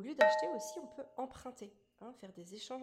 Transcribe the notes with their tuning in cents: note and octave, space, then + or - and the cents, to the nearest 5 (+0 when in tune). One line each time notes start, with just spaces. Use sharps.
D#5 +0 A5 -15